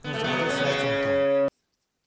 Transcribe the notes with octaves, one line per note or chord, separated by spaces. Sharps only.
B3
A3
B2 B3
C#4
B3
C#3 C#4